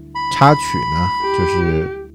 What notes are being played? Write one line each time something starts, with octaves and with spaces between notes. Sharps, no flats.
B5
G4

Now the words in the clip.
插曲呢，就是